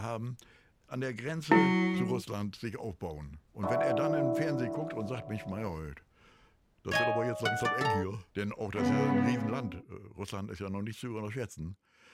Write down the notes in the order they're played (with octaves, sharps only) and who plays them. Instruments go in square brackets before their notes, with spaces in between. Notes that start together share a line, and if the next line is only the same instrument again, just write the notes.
[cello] F#3 [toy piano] E4
[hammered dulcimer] D3 E3 F#3 E4
[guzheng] C#5 D#5 G#5
F#5
D5
A4 A#5
[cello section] C#3 B3